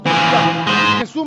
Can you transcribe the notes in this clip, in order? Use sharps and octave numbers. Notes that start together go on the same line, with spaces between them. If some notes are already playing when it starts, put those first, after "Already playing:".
E3 F3
G#3 C5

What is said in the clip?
tengo que decir, mira, Jesús